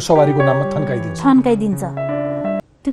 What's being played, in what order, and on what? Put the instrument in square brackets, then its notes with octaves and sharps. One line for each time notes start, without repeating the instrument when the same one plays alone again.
[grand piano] G4
[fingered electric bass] C#3
[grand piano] C#5
[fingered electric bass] G3
E3
C#3
C#3
[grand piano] E5
[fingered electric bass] D4 [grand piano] D5
[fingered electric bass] G3 [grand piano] E5